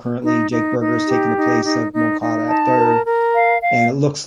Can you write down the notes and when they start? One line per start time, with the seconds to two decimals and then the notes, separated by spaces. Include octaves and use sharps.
0.23 D#4
0.51 D#4
0.79 D#4
1.08 G4
1.36 D#4
1.64 D#4
1.92 D#4
2.21 D#4
2.49 A5
2.77 A#4
3.06 A#4
3.34 F5
3.62 F5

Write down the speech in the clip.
currently. Jake Burger is taking the place of Moncada at third. And it looks